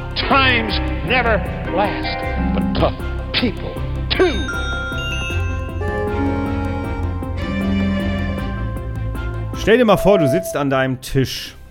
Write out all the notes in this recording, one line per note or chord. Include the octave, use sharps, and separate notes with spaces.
F#4 G#4 A4
D4 D#4 F#4 G4 C#5 D#5
E2 F#3
D#4 G4 C5
B4 C5 D5 D#5 F5 G5
F3 G3 C4 C#4
G6
F6
F7
E7
G#2 G#4 D5
C#4 A#4
C#3 G3 D5
E5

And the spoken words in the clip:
times never last, but tough people too. Stell dir mal vor, du sitzt an deinem Tisch